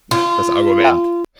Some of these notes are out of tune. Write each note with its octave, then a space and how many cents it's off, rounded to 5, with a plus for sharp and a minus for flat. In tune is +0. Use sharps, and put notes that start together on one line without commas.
F4 -25